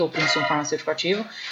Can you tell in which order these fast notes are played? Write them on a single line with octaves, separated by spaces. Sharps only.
F5 D#5 B5